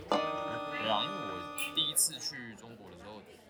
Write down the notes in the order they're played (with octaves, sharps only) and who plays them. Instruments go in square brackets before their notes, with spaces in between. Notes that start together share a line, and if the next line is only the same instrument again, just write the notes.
[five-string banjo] D#3 C4 D5 [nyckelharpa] D4 D#6